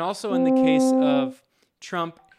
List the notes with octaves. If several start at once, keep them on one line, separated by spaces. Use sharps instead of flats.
C4